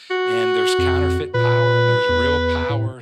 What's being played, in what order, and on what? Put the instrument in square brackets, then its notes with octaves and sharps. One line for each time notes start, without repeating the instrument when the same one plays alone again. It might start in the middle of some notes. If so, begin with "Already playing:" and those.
[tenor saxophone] F#4
[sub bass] F2
[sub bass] A#2 [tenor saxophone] B4
[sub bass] E2
A2